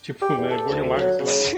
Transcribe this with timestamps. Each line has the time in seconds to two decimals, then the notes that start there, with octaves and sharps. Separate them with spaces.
0.22 G4
0.38 E2
0.51 A4
0.70 D2
0.96 F#3
1.19 C#3